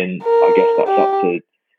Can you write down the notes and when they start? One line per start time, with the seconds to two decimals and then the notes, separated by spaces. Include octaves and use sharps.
0.23 A#4
0.88 G4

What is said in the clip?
And I guess that's up to